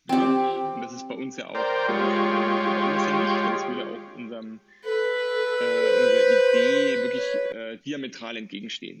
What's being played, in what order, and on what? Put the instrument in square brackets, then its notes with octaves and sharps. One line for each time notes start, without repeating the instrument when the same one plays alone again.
[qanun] C4 G4
[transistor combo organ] A#4 C5 D5 G5
G#3 F4 G4 C#5
[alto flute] A4 [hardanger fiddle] B4
[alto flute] C5
C#5